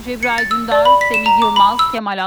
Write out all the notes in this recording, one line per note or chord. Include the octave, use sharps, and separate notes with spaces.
C#7
A6
E6
D5
B5
B6
E7
A#5
D6
B5
E6